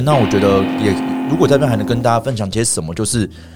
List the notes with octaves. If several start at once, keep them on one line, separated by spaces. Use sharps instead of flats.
C4 D#4 F4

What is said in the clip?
那我觉得也如果这边还能跟大家分享些什么，就是